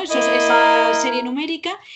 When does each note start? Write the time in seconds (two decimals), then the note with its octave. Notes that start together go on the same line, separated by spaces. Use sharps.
0.10 A#3 E4 D#5
0.48 C5 A#5 F6